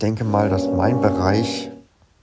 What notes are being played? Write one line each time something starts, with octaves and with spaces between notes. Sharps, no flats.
G2 B2 A#3 C#4